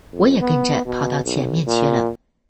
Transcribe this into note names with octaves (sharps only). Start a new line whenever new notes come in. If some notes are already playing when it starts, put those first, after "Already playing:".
F2
B3
B2
B1
A#2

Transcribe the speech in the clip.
我也跟着跑到前面去了。